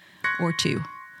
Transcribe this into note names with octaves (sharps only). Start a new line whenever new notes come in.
C6 C#6 F#6 G#6 A#6 C#7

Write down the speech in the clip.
or two